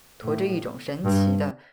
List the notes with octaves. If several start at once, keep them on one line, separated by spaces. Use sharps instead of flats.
A2
G2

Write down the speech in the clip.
驮着一种神奇的、